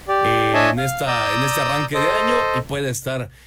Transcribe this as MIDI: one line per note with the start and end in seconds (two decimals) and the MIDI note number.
0.08 0.53 67
0.08 0.53 74
0.54 0.70 62
0.54 0.70 73
0.54 0.70 75
0.54 0.70 76
0.54 0.70 80
0.54 0.70 81
0.77 1.03 77
1.07 1.85 74
1.07 1.85 82
1.07 1.85 87
1.07 1.85 88
1.07 1.85 91
1.94 2.58 69
1.94 2.58 72
1.94 2.58 75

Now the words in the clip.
eh, en esta, en este arranque de año y pueda estar